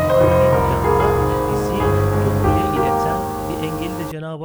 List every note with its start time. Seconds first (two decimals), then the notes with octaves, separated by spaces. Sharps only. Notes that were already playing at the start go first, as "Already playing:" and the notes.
Already playing: F1 D#5
0.10 C5
0.21 F1
0.31 C5
0.52 C2 A#4
0.84 A#3 G#4
1.00 G#4
1.16 G#1
1.49 G#3
1.80 G1 G#4
2.12 G#3
2.44 D#2 G4
2.76 A#3 G4